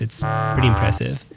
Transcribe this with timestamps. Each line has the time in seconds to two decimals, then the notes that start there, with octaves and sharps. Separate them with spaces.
0.21 A2 D3
0.56 E2 G2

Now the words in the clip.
It's pretty impressive.